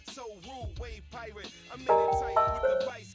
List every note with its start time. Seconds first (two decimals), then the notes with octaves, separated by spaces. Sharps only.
1.89 G4 A#4 D5 D#5 G#5 A#5
2.08 G5
2.36 D#5 E5 A5 C#6 E6
2.63 C5 C#5